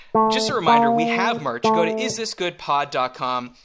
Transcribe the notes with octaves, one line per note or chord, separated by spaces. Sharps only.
A3
A#3
A3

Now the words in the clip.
Just a reminder, we have merch. Go to isthisgoodpod.com.